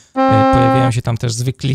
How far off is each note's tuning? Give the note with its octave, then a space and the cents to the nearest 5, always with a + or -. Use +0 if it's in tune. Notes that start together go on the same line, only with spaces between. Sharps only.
C4 +25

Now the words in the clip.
E, pojawiają się tam też zwykli.